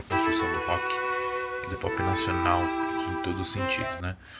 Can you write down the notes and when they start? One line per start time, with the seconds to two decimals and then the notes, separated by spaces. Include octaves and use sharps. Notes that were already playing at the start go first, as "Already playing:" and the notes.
0.10 E4 G4
0.25 A4
0.38 F#4 A4
0.54 B4
1.84 E4 A4
1.98 G4
2.13 A4
2.27 G4
3.57 C4 C5
3.81 E5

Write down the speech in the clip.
a construção do rock e do pop nacional, aqui em todos os sentidos, né?